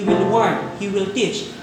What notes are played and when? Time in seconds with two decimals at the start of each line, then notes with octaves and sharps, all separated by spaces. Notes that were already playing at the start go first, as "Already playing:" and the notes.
0.07 C3 F3 G#3 A3 F4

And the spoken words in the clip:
will warn, He will teach,